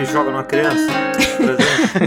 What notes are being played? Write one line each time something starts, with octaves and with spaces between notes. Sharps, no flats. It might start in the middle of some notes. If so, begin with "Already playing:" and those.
Already playing: C#3 G#3 C4
D#4
E4
E4
D#4
D#3 G#3 C4 C#4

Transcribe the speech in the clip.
e joga numa criança? Por exemplo?